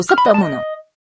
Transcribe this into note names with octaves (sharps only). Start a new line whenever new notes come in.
F6
B5
D#5
A5
D#5